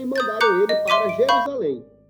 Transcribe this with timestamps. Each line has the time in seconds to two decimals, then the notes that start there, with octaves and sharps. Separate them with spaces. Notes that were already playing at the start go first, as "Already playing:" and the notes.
0.16 D#6 G6 A6
0.41 A#5 D6 F#6 G6 C#7
0.69 D#5
0.88 E5 C6 D6 B6 D#7
1.09 D7
1.29 F5 B5 C#6 G6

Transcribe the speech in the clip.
e mandaram ele para Jerusalém.